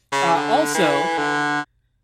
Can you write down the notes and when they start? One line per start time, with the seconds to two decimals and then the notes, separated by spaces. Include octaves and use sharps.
0.12 C#3
0.34 D3
0.75 E3
1.17 D3